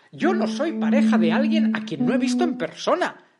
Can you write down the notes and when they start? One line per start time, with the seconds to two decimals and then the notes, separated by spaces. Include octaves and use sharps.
0.21 A3
1.99 B3